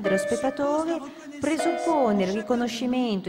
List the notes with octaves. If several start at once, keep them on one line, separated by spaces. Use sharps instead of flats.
D#4 D5
B4 D#5 F5 F#5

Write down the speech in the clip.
dello spettatore presuppone il riconoscimento